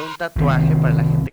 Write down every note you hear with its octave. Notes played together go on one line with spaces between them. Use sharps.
C2 D#3 C4